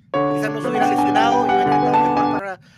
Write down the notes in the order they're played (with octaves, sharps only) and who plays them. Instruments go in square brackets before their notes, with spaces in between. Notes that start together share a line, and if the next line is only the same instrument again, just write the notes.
[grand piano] D3 C#5
D3
D4
B3
F#5
D4 G5
D4 G#5
G3 G5
B3 G5
G3 F#5
D3
G#5
B3
A5
D4
D4 G#5